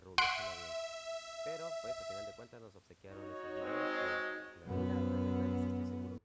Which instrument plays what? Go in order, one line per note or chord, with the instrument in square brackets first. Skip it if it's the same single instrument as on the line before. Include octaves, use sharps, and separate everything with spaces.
[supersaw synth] E5 [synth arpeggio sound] F#5 C6 D7
[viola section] D#4 F#4 C#5
[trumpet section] G#3 C4
[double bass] F#2 B3